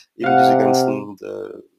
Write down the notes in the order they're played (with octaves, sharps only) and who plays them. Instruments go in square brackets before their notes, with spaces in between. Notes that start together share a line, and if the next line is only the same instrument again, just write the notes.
[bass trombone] C3 [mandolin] F5 F#5